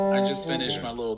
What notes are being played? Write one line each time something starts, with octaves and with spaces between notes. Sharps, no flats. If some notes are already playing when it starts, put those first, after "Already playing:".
Already playing: G3
E3
D3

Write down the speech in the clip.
I just finished Yeah. my little